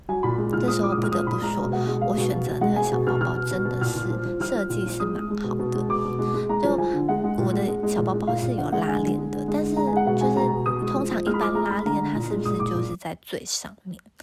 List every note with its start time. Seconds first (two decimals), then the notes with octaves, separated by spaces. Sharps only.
0.09 F#3 G#5
0.23 A#2 B5
0.38 G#3
0.53 A#2 F6
0.68 F3 D#6
0.82 G#3 D6
0.92 D#6
0.98 A#2
1.03 F6
1.12 F3 D#6
1.27 A#2 B5
1.42 G#3 A#5
1.58 B2
1.72 B2 F#5
1.87 G#3
2.01 B2 F5
2.18 B2
2.32 B2
2.46 B2
2.61 G#3 F#5
2.76 G#3 G#5
2.92 B2
3.07 B2 F6
3.21 B2 F6
3.36 B2
3.51 B2
3.65 B2
3.81 A#2 F6
3.95 A#2
4.10 F3
4.25 F3
4.40 F3 F6
4.55 F3
4.70 A#2
4.86 F3
5.00 G#3 D#6
5.15 G#3
5.30 G#3
5.44 B2
5.59 B2
5.75 G#3
5.89 B2 D6
6.05 B2
6.19 G#3
6.34 G#3
6.49 G#3 A#5
6.64 F3
6.78 F3 G#5
6.93 D3
7.08 G#3 F#5
7.24 G#3
7.38 A#2
7.53 G#3
7.68 G#3
7.83 G#3
7.98 A#2
8.14 G#3
8.27 A#2 F5
8.42 A#2
8.57 D3 F#5
8.72 G#3 F#5
8.88 D3 G#5
9.02 D3
9.18 G#3
9.32 D3
9.48 G#3
9.62 D3
9.77 G#3 A#5
9.87 G#5
9.92 G#3 F#5
10.06 B2 F#5
10.21 G#3 G#5
10.36 B2 A#5
10.51 B2
10.66 B2 D#6
10.82 G#3
10.96 F3
11.10 F3
11.26 G#3 F6
11.34 B5
11.41 F3 D6
11.55 G#3 A#5
11.70 G#3 B5
11.85 D3 A#5
12.00 D3
12.16 A#2
12.30 G#3
12.45 A#2 D#6
12.59 A#2 D6
12.75 A#2